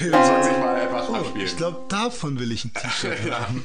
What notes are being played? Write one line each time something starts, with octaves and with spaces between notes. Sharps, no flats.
C4 C#4 F4